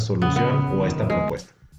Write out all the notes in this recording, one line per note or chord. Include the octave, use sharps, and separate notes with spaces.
C#3 B3
B3
D#3
G#3